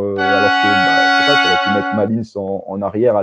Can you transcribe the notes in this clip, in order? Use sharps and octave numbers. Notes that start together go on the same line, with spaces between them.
C#4 F#5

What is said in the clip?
euh, alors que, bah, je sais pas, tu aurais pu mettre Malins en, arrière à